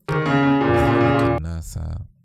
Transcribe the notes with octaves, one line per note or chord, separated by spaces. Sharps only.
D#3
C#3
C#3
A#2
C#3
A#2
C#3
A#2